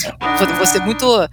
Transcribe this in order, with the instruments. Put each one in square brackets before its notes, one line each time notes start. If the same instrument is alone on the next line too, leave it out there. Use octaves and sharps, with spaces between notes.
[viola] D4 D#4 [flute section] F#5 F#6 [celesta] B5 D#6 A#6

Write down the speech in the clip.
vou, vou, ser muito